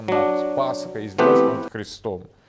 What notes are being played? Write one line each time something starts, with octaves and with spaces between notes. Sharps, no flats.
F#3 D4
E3 A3 B3 C4 G4 B4